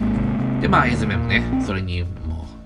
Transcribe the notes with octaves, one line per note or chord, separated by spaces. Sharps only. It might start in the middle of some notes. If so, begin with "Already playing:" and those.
Already playing: G#1 G#3 A#3
C3
C3
D2
A#2
A#2
A#1
C4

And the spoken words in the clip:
で、まあ、エズメもね、それにも